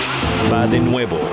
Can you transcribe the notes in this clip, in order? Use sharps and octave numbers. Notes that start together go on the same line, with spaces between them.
A2
E3 A3
A2
E3 A3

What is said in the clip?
Va de nuevo.